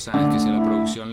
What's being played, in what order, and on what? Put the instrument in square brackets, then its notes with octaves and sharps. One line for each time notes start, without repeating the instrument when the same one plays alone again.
[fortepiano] D3 [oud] A3 C4
[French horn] E4